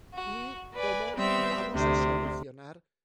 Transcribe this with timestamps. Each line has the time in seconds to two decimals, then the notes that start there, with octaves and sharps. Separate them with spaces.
0.14 F#4
0.75 B4 D5 G#5
1.16 G3 B3 C4 E5 G5
1.73 D2 C3